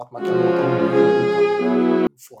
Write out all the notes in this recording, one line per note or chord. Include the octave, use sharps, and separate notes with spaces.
F3 G#3 C#4 F4 F#4
G#4
F#3 B3 E4